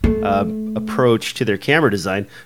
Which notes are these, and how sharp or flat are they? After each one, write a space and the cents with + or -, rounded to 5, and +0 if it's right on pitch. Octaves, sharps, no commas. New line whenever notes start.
A3 -25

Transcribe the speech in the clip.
uh, approach to their camera design,